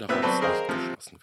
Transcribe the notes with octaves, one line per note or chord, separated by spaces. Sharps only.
A#2 B3 C4 E5 F#6
F#3 C4 A4 B4 C5 D5
G#4 A#4 C5 D#5 F5 G5
C3 F3 C4